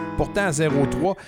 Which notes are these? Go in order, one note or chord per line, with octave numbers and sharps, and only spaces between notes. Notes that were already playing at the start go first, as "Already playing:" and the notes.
Already playing: G#2 E3 B4
E2 B2 F#3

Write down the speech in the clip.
Pourtant, à 0-3.